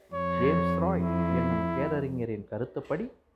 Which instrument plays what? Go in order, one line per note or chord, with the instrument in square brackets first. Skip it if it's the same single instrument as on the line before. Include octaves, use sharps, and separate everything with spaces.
[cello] F2 [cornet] C#5
[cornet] E4